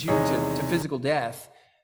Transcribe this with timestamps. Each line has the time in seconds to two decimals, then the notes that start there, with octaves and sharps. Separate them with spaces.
0.08 E2 C3 D#3 G#3 C#5 D#5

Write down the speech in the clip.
you to, to physical death,